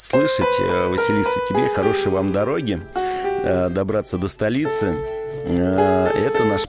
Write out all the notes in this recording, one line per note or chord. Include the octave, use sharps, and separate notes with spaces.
C5
B4
B4
A#4
B4
G#4
G4
F#4
G4
A4
G#4
A4
A4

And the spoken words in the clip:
слышать. Э, Василиса, тебе хорошей вам дороги, э, добраться до столицы. Э, это наши